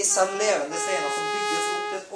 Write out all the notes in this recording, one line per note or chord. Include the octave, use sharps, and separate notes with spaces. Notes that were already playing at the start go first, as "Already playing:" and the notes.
G4
G#4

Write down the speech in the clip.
selv levende steiner som bygges opp til et